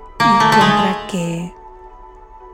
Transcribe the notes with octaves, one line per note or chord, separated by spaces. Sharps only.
A#3
A3
A3
G#3